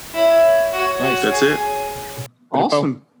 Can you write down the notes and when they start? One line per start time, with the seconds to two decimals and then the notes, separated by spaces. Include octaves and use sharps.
0.14 E4 C#5
0.73 F#4
1.03 F#4
1.32 G#4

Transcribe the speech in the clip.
Nice. That's it. Awesome.